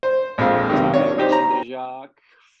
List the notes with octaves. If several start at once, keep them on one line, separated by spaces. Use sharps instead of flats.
C5
A#1 F2 G#3 F5
B1 C3 D#3
D4 C#5
D#4 G4 C5
A#5